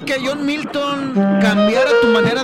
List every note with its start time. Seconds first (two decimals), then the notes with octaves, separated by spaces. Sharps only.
1.15 G3
1.56 D#5
1.74 C5
1.89 A#4